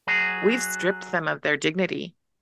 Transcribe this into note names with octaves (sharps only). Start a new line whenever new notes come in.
F#3 F#4 G#4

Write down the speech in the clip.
We've stripped them of their dignity